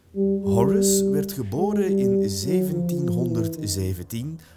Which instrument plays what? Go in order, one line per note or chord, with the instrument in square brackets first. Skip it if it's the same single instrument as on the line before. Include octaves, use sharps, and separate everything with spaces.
[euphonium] G3
G3
G#3
G3
F#3
F3
F3
E3
D#3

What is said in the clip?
Horace werd geboren in 1717